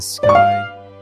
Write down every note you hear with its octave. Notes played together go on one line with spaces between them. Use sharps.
D5
C#6
F5